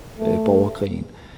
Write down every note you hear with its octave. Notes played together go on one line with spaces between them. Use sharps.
A3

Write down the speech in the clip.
øh, borgerkrigen.